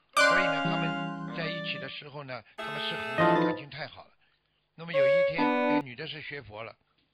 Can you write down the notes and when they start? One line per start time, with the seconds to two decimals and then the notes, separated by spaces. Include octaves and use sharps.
0.17 C#4 D5 D#5 F5 C6 D6 F#6 G6
0.65 E3 G3
1.40 D5
2.59 A3 G#4 E5
3.18 E3 F3 D4 A4 D#5
3.36 D#4 B4 A6
4.94 C#5
5.38 B3 D4